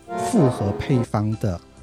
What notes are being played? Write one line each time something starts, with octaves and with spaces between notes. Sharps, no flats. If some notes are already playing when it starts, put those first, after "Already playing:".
A#2 F#3 A3 F4 A#4 F5
G#3 A3 B3 C4 D#4 F4
A2 C#3
D3 F#3 C4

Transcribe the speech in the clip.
复合配方的，